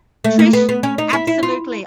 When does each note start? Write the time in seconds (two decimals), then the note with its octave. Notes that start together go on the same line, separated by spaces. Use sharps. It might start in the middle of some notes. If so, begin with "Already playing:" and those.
0.24 A3
0.39 A#3
0.53 B3
0.69 B3
0.83 C#4
0.98 D#4
1.13 E4
1.27 E4
1.43 F4